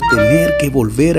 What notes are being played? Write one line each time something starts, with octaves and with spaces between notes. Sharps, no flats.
A#5
F6
D5